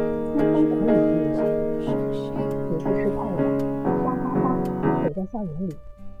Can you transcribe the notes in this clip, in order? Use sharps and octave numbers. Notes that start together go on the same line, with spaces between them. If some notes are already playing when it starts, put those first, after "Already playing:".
Already playing: D#3 A#3 D#4 G#4
D#3 A#3 D#4 G#4
D#3 A#3 D#4 G#4
D#3 A#3 D#4 G#4
C#3 G#3 C#4
C#3 G#3 C#4
C#3 G#3 C#4
C#3 G#3 C#4
E2 C#3 F#3 B3
E2 C#3 F#3 B3
E2 C#3 F#3 B3